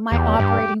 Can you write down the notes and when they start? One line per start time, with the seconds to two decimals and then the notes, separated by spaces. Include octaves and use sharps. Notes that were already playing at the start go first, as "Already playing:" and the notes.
0.11 E2 G4
0.40 G2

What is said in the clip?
my operating